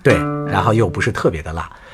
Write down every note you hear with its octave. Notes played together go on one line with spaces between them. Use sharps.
D3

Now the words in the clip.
对，然后又不是特别的辣，